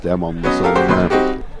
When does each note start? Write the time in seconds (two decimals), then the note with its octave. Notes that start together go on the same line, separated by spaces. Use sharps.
0.43 F#3 B3 C#4 D#5
0.63 G4 A4 A#4 F5
0.75 D2 F#4 G4 C5
0.88 D#2 A#2 B4 C6
1.10 G3 C4 D#4 F#4 G4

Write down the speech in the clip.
Det er mannen som eh,